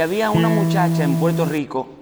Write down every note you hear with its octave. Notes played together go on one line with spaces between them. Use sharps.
E3